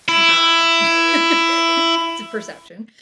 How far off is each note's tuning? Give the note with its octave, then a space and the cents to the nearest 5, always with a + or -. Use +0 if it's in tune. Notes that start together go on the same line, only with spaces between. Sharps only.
E4 +15